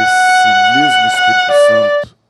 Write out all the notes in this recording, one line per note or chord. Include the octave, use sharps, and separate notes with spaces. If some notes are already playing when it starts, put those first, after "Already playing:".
Already playing: F#5
F#5
D5